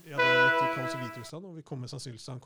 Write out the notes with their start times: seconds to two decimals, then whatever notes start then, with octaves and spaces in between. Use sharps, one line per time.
0.18 E4 B4